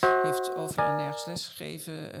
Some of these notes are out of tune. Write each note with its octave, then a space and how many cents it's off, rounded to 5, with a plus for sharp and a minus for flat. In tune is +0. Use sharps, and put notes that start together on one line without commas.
F#4 +0 C5 +25 E5 -45
A#4 +0 D5 +25 G#5 +0